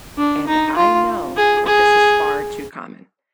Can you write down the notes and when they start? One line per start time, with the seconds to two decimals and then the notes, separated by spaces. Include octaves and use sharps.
0.18 D4
0.47 D#4
0.77 F4
1.37 G#4
1.66 G#4